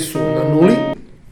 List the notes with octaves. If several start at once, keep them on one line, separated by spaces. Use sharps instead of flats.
D#3 D#4
C#3 D#4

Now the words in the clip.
su na nuli,